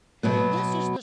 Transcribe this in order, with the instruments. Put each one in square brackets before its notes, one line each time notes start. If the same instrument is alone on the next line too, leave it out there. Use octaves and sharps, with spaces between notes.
[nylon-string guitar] B2 F#3 B3